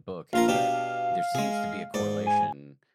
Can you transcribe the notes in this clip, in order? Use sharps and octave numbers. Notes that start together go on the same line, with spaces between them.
A#1 F4 A#4 F5
B2 D4 G4
G#3 G#4
G#2 D5
G#5